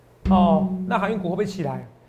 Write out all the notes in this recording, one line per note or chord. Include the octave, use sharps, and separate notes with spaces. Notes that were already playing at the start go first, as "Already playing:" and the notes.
F#3 G3